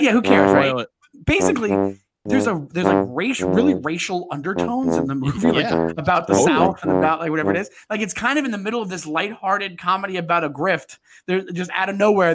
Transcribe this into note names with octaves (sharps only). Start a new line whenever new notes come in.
G2
F#2
G2
G#2
G2
F#2
F2
E2
E2
E2
G2
F2
F#2
G2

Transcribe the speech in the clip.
Yeah, who cares, right? It. basically there's a there's like race really racial undertones in the movie, like Yeah, about the totally. South and about like whatever it is. Like it's kind of in the middle of this lighthearted comedy about a grift. They're just out of nowhere.